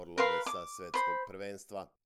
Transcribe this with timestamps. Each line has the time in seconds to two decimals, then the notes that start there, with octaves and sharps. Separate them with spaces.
0.18 A#4 B4 F5 C6
0.46 D6
0.94 C5 B5